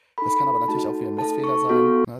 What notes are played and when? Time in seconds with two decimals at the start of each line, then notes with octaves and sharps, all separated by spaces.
0.18 D#4 A4 B5
0.68 A3 D#4 F#4 A4 A5
1.18 D#4 A4 A5
1.44 C#6
1.69 B3 F#4 A4